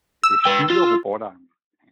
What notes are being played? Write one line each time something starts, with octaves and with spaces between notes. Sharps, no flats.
E6
B4 G5
F4